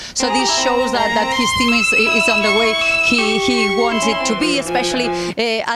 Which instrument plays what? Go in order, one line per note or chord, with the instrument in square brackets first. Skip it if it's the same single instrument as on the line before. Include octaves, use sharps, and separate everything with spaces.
[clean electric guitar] C4 [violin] A#5
[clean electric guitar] G#4
G4
E4
C4
[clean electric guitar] G#3 [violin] A#5
[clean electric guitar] A#3
C4
[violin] C6
E6
[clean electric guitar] E4
[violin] C#6
E6
[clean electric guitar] G4 [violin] C#6
[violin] C#6
[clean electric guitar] E4 [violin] C6
[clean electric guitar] C#4
E4
C4
E3
F3
E3
[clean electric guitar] F3 [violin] G#5
[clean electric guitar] F3
E3
F3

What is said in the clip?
So this shows that, that his team is, is on the way he, he wants it to be, especially uh,